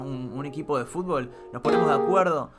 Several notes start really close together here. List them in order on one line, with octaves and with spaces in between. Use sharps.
A#3 G#4 G4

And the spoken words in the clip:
un, equipo de fútbol, nos ponemos de acuerdo,